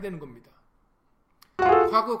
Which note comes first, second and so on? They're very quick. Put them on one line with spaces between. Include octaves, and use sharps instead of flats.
F#4 F#5 F4 G#4 A4